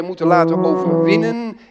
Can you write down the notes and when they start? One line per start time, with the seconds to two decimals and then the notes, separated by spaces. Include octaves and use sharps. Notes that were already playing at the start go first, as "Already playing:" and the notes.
0.22 E3
0.54 F#3
0.87 E3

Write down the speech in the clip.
moeten laten overwinnen